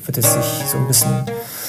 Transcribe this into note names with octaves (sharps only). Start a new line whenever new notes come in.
D#3 C#4 D4
C#3
D#3
A#3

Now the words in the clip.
wird es sich so ein bisschen